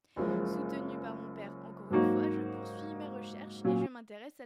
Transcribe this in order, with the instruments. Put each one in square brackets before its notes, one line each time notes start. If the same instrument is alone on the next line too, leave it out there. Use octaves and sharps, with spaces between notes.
[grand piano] F#1 F#2 F3 G#3
G#2 F#3 A#3 D#4 F#4
A#2 F#3 C#4